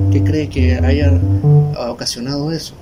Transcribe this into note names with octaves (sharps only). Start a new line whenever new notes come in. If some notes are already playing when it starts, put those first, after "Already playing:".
Already playing: G2
E2
E2
F2
G2
D3